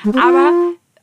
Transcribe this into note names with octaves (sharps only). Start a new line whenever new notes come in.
G#3
C4
F4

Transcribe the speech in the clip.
Aber